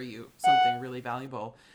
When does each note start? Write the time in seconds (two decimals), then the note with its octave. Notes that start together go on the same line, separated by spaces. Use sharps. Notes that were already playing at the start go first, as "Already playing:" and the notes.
0.45 F#5